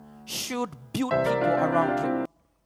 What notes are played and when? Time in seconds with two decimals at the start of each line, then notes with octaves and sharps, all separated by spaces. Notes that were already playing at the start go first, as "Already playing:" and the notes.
Already playing: D2
1.11 C2 C3 E3 C5 E5
1.26 A#4 D5
1.41 D4 F4
1.57 C4
1.72 D4
1.81 G4
1.88 D4 F4
2.03 C4 E4